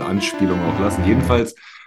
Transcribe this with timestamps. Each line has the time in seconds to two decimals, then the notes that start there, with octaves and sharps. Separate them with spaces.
0.01 F4
0.17 E4
0.34 D4
0.50 C4
0.66 A2 D4
0.82 F2
0.99 F2
1.15 E2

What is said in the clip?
Anspielungen auch lassen. Jedenfalls